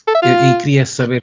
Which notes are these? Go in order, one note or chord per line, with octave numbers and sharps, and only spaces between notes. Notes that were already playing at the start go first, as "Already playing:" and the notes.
A4
E5
F4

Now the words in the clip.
e queria saber